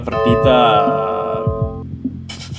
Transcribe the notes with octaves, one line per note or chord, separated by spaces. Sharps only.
A4 C#5 E5 G5 C6 D#6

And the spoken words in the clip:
partita